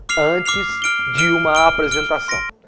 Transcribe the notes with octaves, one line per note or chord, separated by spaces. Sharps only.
D6 F6 C7 F7
D6 F6 C7 F7
F6 D7 G7
F6 D7 G7
F6 D7 G7
F6 D7 G7
C6 A#6 D7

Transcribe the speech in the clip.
antes de uma apresentação.